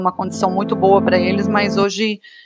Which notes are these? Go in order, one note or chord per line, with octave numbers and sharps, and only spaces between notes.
G2 E3 A3 C4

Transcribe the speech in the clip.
uma condição muito boa para eles, mas hoje